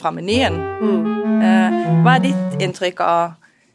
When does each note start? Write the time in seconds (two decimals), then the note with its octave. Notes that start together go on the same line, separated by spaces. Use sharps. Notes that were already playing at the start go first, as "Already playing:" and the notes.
0.32 F#2
0.49 G4
0.82 A3
1.04 G#4
1.22 A3
1.69 F4
1.85 E3
2.15 F#3
2.51 D3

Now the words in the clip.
fra menyen. Mm. Eh, hva er ditt inntrykk av